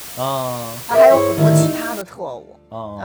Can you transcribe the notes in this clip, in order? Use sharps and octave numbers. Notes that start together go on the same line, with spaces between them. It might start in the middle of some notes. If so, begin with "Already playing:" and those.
G#4 A#4 B4 D5 E5
G2 E4 G#4 C5 C#5
A2 D3 D#3 G3 E4
D#4